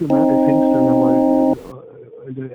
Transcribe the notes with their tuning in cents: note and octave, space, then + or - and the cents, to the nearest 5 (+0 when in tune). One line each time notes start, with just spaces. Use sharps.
C4 +25 D#4 +0